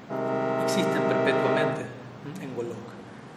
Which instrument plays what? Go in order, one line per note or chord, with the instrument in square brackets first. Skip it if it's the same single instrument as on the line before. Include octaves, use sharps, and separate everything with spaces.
[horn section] C3 D#3 G3 G#3 A#4 E5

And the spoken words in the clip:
existen perpetuamente en Golok.